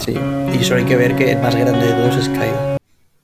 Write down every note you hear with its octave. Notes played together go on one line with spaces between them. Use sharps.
C#3
F#3
C#3
C#3
C#4
F#4
C#3
C#4